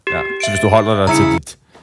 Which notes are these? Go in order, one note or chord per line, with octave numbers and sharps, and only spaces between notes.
G4
E5 D7
C#3 E4 A#5 E6 C#7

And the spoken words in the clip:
ja. Så hvis du holder dig til dit